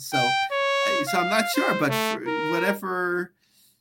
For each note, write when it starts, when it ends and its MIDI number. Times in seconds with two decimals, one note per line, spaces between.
0.13 0.45 79
0.51 1.02 73
1.08 1.52 77
1.55 1.81 72
1.89 2.13 57
2.27 2.74 70